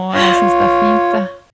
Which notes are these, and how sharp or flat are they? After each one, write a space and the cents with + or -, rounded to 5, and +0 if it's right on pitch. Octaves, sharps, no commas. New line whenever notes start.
F4 +0 C#5 +0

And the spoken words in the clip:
jeg syns det er fint, det.